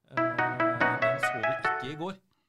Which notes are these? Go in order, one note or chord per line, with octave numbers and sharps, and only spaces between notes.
E4
D#4 F#4
E4
B2 F#3 C#4 D#4 F#4
C#5 E5
D#5 F#5
E5 G#5
F#4 A4